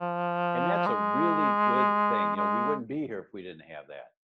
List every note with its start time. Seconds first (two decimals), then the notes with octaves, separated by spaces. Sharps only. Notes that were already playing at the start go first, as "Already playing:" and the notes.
Already playing: F3
0.86 G#3
2.36 G#3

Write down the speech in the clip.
And that's a really good thing. You know, we wouldn't be here if we didn't have that.